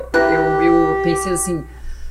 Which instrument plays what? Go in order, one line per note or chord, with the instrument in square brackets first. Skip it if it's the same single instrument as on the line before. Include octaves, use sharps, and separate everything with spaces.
[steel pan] E4 B4 A#5 [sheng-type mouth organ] G4 [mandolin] F#6